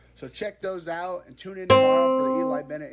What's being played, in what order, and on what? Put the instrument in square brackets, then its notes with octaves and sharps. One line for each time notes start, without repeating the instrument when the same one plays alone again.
[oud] C4